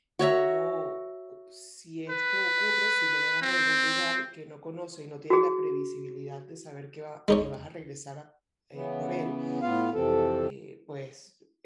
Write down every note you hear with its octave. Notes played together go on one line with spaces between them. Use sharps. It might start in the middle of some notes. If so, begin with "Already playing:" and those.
F#4 C#5 E5 A#5
B4
C4
F#4 G#4
G#3 D#4 C#5
C#3 E3 B3
A2 B3 F4 F5
F2 C3 E3 C4 A4